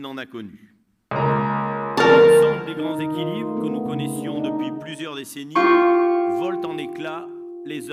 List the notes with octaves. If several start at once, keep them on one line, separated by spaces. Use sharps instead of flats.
C#2 A#3 A#5
D2 F3 B3 A#4 A5
D#4
D#3
F4
A3
B3
C#3
D4
D#4
F4 G4 C#6